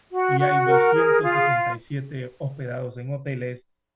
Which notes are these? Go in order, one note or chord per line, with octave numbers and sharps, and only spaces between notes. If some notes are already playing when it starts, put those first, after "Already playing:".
F#4
F#4
A#4
G#4
F4